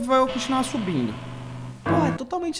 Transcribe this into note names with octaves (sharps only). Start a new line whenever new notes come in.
B2 G3 E5
G#1 E2 E3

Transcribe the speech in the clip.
vou continuar subindo. Porra, é totalmente